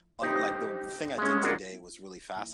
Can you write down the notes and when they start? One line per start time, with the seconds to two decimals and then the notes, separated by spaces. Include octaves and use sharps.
0.22 D#4 G4 C5
0.36 G4
1.18 G#3 C#4
1.43 D4 F4 F#4 A#4 F#5